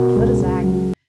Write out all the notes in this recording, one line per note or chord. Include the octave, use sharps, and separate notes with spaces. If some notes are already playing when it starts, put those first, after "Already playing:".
Already playing: B2 F#4 A#4
C#2
C#2
F#3